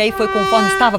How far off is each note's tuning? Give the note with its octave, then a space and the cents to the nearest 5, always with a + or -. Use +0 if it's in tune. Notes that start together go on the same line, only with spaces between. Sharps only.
G4 -25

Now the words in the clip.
aí foi conforme estava